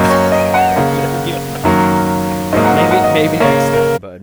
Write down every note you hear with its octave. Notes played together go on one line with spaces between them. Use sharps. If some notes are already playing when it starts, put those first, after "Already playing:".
Already playing: F#2 F#3 A#3 D#5
C#5
D#5
F#5
C#3 A#3
F#2 D#3 F#3 A#3
G#2 F#3 A#3 D#5
F#5
D#5
F#5
D#5
C#3 A#3 C#5
A#4